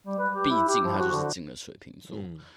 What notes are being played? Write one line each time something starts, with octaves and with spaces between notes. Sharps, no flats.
G3
B4
G4
E4
G4
F3
F#4
D3